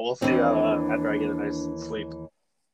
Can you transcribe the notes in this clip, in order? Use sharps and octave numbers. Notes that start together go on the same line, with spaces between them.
D#2 E3 C4 D4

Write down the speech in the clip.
We'll see uh, after I get a nice sleep.